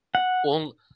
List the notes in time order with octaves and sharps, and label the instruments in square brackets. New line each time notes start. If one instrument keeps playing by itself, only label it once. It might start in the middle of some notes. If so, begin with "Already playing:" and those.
[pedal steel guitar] F#5